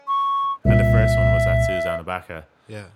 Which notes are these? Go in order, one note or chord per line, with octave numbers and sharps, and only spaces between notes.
C#6
C2 A#2 E5